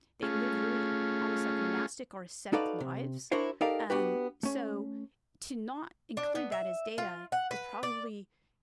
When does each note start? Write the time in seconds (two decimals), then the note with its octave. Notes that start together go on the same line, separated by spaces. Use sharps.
0.23 A3 C#4 F4 G#4
2.53 D#4 F#4 A4 B4 D5 F5
2.80 C3
3.31 D4 E4 F#4 A#4 C5 C#5
3.61 D#4 G4 A4 A#4 D5 F5
3.90 B3 D4 F#4 G4 B4
4.43 A3 C#4
6.17 D4
6.35 B3
6.52 E5
6.98 F4
7.32 F#5
7.51 B4
7.83 D5